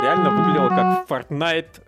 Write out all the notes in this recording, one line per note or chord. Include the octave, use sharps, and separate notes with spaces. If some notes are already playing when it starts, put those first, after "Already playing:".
Already playing: G#4
F#3
G#3
E3
F#3
E3
F#3
F#3 F#4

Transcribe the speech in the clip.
реально выглядела как Fortnite